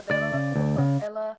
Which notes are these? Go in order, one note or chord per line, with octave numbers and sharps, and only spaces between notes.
D2 D5
C#3
D2
C#3